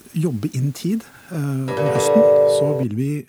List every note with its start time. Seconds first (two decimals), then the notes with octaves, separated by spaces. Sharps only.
1.68 G2
1.77 A#2
1.86 D3
1.95 G2
2.04 G3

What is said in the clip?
jobbe inn tid eh, om høsten, så vil vi